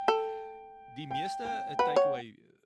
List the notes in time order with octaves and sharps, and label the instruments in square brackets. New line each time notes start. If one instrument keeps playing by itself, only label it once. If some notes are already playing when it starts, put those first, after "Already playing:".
Already playing: [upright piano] G5
[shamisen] A4
[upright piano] G5
G5
[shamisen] B4 [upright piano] F#5
[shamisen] C#5